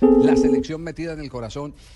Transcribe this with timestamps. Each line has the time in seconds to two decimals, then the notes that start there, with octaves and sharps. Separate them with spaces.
0.02 B3 C4 G#4 A4